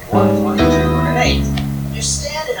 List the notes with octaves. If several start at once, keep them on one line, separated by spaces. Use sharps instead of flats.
G#2 G3 C#4
D#2 B3 E4 D#6 G6 A#6
C#2